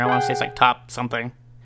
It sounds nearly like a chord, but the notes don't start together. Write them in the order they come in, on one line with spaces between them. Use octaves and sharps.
G#4 F#5 G5